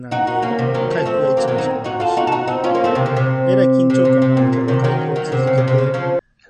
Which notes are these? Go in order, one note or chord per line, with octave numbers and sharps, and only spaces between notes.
D#4 F#4
D#4 F#4
A#3 C#4
C3 D#3
D#3 F#3
F3 A3
A3 C4
F#3 A#3
D#3 F#3
C4 D#4
D#4 F#4
F4 A4
D#4 F#4
A4
D#4 F#4
C4 D#4
C#4 F4
A#3 C#4
A3 C4
C3 D#3
C#3
C3
C3
C3
C3
A#2
A#2
C3 D#3
D#3 F#3
D#3 F#3
C3
C#3
C3
C3
C#3
C#3 F3